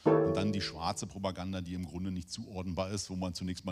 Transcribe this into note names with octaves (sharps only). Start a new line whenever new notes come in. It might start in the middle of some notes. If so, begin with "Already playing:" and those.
D#3 A#3 E4 G4 A4 C#5